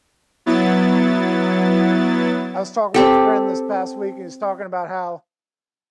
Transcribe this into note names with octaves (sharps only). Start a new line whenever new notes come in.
F#3 B3 E4 A6
C4 G4 A4